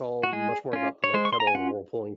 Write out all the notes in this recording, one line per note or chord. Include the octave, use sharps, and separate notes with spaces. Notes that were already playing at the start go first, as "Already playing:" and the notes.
F#4
G#3 G#4
C#4 F4
C#5
G#3 C5
C#6
C6
A#5
G#5
C#4 F4 F#5